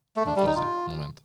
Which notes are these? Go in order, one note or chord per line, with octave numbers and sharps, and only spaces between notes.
A3
D4
G3
D#4
F4